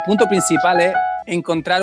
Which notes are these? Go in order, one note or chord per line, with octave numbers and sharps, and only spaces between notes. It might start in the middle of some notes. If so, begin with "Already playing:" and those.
Already playing: E5 G#5 E6 G#6
F#5 F#6
E5 E6
F#5 F#6
G#5 G#6
F#5 F#6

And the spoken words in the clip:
ponto principal é encontrar